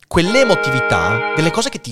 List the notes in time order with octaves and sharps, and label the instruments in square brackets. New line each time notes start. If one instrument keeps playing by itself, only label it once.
[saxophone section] G#3 D#4 A#4